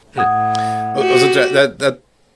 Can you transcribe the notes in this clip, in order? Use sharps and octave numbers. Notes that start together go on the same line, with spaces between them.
A2 F#5 D#6 G#6
F#4 G4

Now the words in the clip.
Mm. Og, og så tror jeg det, det